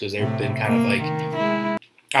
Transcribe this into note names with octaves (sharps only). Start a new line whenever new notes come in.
A2 C3 A3
A#3
D#3
G#3 E4